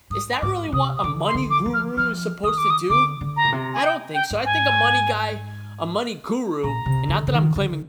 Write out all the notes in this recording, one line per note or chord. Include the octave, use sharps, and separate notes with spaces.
G#2 D#6
G#2 D6
C3 D#6
D#6
D3 D6
C6
D3
D6
F3
F6
F3 F6
D#3 D#6
D6
D#6
D3 D6
D3
A#5
A#2
C3
G#5
G5
G5
G#2
G#5
A#2 A#5
C3
D3
D3
D#3
D3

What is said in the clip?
Is that really what a money guru is supposed to do? I don't think so. I think a money guy a money guru, and not that I'm claiming